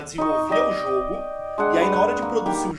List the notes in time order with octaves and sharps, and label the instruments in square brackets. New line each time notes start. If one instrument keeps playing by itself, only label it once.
[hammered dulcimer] D#4 D#5 C#6
G4 D5 D#5
G#3 D4 F#5
B4
A#3
D#3 G4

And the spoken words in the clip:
desenvolvia o jogo e aí na hora de produzir os